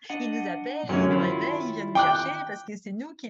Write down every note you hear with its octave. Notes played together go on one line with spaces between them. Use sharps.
D4 D#5 F#5
F#2 D3 C#4
D#3 E4 F4
G5 D6 F#6